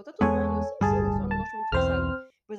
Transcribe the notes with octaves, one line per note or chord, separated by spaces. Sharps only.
E2 G#3 B3 A4 C#5 G#5
D1 G1 G3 G#4 A5
A5
B1 E2 C4 C5 F6